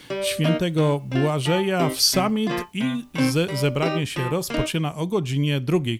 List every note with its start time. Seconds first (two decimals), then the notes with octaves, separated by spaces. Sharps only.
0.10 G3
0.44 A#3 D#4
0.78 D#3
1.11 C4 F4
1.45 F3
1.79 C4 D#4 G4
2.13 C3
2.47 F3 A#3 F4
2.80 C3
3.15 D#3 C4
3.48 G3
3.82 D#4 G4
4.16 F3
4.50 A#3 D#4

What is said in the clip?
świętego Błażeja w Summit i ze, zebranie się rozpoczyna o godzinie drugiej.